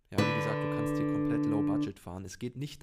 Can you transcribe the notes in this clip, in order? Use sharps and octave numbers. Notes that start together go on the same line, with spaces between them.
D3 B4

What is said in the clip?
Ja, wie gesagt, du kannst hier komplett low budget fahren. Es geht nicht